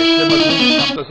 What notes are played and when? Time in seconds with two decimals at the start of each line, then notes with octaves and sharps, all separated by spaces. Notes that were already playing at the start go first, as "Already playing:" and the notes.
Already playing: E4
0.30 E4
0.40 D#4
0.50 C#4
0.60 B3
0.70 D#4
0.79 C#4